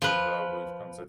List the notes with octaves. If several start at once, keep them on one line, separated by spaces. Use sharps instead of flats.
F3 B4